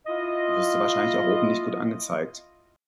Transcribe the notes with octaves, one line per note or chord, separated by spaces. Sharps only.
E4 F4 D#5